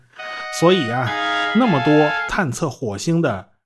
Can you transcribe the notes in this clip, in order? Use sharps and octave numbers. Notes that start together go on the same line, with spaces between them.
D#5 F#5
D#4 G#4 F5 B5 G#6
A4 F5 G#5